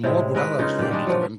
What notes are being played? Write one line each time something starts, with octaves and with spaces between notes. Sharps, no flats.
A2 C3 G#3 E4
G#3 A#4 B4
C#3 C#4 D#4 F4
A#2 A#3 D4 G4
D#3 G3 G#3 D4
A#2 F3 F#3